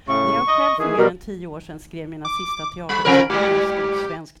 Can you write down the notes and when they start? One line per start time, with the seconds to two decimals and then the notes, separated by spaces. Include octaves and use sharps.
0.08 A2 C#3 C#6
0.48 D#5
0.78 D#3 E3 G#4
0.97 B2 G3 A#4
2.25 D6
2.89 G3 B5
3.05 C3 F3 A#4
3.30 G#2 G3 G4